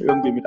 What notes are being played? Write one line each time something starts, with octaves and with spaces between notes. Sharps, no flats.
A4 G5
C#4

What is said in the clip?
irgendwie mit